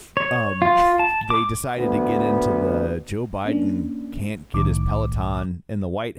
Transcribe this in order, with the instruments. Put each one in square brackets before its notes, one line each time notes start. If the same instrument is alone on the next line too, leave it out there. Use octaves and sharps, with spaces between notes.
[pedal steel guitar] C#5
F4
A5
D6
[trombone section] D2 B3
[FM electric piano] A#3 C#4 D4
C2 A2 D#3 D6